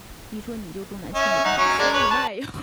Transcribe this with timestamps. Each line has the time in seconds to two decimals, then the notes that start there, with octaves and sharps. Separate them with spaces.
1.14 C#4 E5
1.44 D#4 F#5
1.58 F#3 C#4
1.78 G#3 D4 A#4
1.93 B4 C#5
2.11 A5